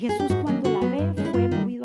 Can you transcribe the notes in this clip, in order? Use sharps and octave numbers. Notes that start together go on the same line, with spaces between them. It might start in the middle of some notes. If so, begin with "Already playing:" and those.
G#4
G4
G#2 F#4
D#3 F#3 A#3 C#4
D3 F#4
F#3 B3
G2
D#3 G#3 C#4
E4
G2 F4
D#3 G3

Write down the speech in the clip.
Jesús cuando la ve fue movido